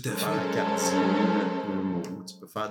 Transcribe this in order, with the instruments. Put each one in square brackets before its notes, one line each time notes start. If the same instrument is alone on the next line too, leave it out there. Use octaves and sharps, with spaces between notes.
[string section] F#3 G#3 C#4 A4 A#4 C5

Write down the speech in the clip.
peux faire la cardio, la pneumo, tu peux faire